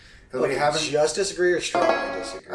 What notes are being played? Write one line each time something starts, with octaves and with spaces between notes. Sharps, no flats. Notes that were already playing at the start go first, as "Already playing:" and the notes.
F4
E4
C#4